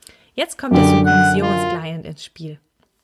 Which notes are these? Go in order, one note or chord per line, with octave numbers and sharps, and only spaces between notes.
F#2 D3 G4
F#5
F4